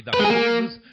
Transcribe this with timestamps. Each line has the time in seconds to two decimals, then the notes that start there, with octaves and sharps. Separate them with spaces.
0.14 B4
0.19 G#3
0.25 G#4
0.30 A#3